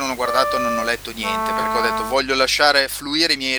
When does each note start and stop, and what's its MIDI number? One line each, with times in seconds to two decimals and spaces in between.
0.25 0.90 74
1.24 2.12 57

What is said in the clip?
non ho guardato, non ho letto niente, perché ho detto voglio lasciare fluire i miei